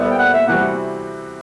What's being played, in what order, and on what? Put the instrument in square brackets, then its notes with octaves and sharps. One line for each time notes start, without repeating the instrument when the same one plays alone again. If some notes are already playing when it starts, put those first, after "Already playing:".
Already playing: [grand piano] G3 B3 E4 A4 C5
[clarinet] G5
F#5
E5
[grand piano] C3 E3 G3 C4 F#4 [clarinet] F#5